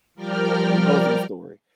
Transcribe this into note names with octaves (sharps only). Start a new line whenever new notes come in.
F3 G3 A#4 D5 G5 F6